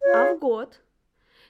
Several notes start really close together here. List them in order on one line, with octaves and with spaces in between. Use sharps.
C#5 F4 F5 G#4